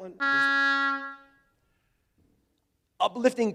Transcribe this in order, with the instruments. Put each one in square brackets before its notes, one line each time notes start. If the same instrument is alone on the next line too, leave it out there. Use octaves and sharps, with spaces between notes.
[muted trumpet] C#4